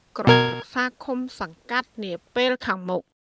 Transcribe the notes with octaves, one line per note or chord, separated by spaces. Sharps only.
B2 A#4 G#6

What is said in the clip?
ក្រុមប្រឹក្សាឃុំសង្កាត់នាពេលខាងមុខ